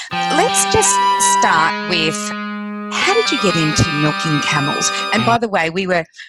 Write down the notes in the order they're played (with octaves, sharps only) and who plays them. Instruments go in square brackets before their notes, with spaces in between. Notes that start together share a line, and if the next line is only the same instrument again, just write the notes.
[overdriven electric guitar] F3 [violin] G5
[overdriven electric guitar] G3
[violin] B5
B5
[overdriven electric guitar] G#3
[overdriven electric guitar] B3 [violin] D6
[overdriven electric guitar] G3
[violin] D#6
[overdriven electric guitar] G#3
[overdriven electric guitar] G3 [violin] D#6
[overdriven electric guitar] B2